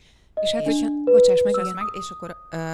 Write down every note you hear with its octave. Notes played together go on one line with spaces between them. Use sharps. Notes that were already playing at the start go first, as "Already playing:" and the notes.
D#5
D4
B4
E6
D#6